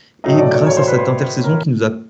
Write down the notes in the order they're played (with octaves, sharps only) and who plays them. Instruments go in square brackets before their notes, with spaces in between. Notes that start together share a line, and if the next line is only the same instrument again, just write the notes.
[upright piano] A2 F#3 A3 D#5
D5
C#5
C#5
C5
B4
C5
A#4